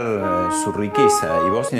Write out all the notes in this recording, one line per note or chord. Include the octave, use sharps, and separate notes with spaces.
D#4
G#4
C#5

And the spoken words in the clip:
eh, su riqueza y vos, sin